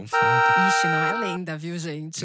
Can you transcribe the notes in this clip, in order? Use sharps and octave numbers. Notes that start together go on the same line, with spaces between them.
A#4 G5 A#5 E6